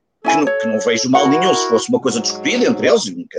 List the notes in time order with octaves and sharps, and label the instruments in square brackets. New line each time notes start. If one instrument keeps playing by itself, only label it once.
[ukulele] C#4 E4 G#5 [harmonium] A4
[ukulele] C#5
[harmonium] E4 F#4 A#4 [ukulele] F#5
[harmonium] G#2 F#3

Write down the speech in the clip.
que não, que não vejo mal nenhum se fosse uma coisa discutida entre eles, quer